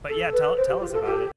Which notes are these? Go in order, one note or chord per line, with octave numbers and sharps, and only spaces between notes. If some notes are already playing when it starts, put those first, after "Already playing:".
A4
B4
C5
G4
F4
A4
G4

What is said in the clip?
But yeah, tell tell us about it.